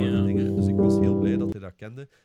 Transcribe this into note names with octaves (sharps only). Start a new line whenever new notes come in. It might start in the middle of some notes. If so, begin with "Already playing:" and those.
Already playing: G2 E3 G3
G2
E3 G3
G2
E3 G3
G2
E3 G3